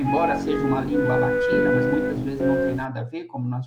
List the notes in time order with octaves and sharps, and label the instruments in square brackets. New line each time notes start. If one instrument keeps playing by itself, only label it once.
[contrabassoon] F#1 [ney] G#5
[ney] G#4
[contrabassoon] G#1 [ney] B4
[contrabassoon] G1
G#1
[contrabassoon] F#2 [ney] C5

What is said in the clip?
embora seja uma língua latina, mas muitas vezes não tem nada a ver, como nós